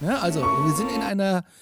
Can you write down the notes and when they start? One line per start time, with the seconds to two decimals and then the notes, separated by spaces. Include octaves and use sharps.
0.14 A3 C#4 F#4
0.43 C#6
0.72 A#3 C#4 F4 A4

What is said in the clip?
Ne? Also wir sind in einer,